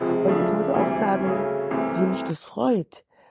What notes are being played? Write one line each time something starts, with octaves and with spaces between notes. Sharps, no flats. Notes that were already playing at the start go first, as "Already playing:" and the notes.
Already playing: C#2 C3 F3 G#3
C#3 F3 A3 D4
D2 C3 E3 G3
C#3 F#3 A3 C#4
C2 C3 E3 A3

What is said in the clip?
Und ich muss auch sagen, wie mich das freut,